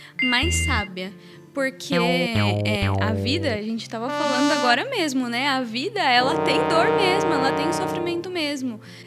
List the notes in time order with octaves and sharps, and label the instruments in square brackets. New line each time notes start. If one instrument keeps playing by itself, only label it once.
[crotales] C7 F7
[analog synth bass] E2
[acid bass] F3
G#2
G2
[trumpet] D4
[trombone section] F#2 D3 D#3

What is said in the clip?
mais sábia porque é, a vida, a gente estava falando agora mesmo, né? A vida, ela tem dor mesmo, ela tem sofrimento mesmo.